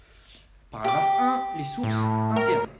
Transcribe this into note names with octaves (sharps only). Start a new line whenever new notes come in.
G4 D6
A2
A#4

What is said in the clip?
Paragraphe 1, les sources internes.